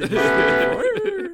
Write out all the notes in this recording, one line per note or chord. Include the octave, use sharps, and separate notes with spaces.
A3 B3 C#4 G4 B4